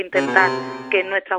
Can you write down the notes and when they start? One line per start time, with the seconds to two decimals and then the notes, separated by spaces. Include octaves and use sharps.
0.15 C#3
0.27 B2
0.36 C3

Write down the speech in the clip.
intentar que nuestras